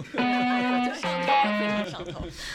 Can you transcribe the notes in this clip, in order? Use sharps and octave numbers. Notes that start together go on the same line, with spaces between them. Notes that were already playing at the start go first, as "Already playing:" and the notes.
B3
F3
C5 G#5
G#3